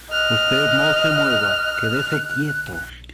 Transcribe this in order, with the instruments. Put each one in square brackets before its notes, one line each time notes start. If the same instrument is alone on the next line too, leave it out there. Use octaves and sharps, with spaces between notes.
[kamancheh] D#5 [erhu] F6 [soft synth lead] F#6